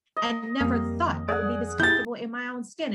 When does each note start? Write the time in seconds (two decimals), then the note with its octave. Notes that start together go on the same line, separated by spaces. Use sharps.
0.17 D#5
0.61 F2 G3 A#3
1.07 D#2
1.29 G#4 D5 F#5
1.80 E4 G4 G6 A6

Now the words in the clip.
and never thought I would be this comfortable in my own skin.